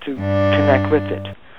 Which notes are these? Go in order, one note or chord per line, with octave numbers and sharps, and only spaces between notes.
G2 D4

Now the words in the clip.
to connect with it.